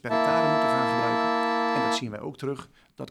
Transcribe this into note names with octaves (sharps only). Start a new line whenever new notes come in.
A#3 E4 E5 A5